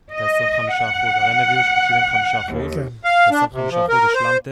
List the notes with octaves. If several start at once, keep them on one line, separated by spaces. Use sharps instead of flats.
D#5
F#5
D#2
F5
D4
C3
F3
A#4
C5